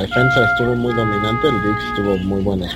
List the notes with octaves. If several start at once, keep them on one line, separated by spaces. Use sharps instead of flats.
F5
G#4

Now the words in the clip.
defensa estuvo muy dominante, el Dix tuvo muy buenos